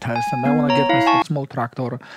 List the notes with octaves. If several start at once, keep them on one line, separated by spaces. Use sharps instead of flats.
G#5
B3
C#5 A#5
E4 F5
G#5 A5 C#6